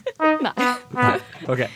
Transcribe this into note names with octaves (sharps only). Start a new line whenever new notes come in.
D#4
B3
B3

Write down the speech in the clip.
Nei. Nei, Okay.